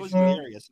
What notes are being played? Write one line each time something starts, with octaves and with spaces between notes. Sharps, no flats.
F#3